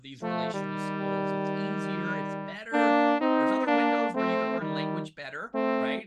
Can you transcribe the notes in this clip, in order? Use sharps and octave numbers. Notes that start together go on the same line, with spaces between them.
F3 A3
D#3 G3
A#3 D4
C4 D#4
A#3 D4
A3 C4
D#3 G3
A3 C4